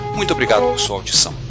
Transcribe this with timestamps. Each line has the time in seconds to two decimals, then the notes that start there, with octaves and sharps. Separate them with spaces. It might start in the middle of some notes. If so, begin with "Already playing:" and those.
Already playing: G#4
0.57 B3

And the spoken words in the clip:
Muito obrigado por sua audição.